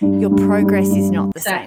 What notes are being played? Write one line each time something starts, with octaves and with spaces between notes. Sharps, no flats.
G2 G3 D4
G2 G3 D4
G2 G3 D4
G2 G3 D4